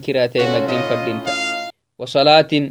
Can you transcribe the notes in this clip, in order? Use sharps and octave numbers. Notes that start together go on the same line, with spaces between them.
C#3 C#4 F4 F#4 A4
A2 C#4 D#4 D#5
F5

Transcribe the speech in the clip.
كرات يا مجن فردينتا. وصلاة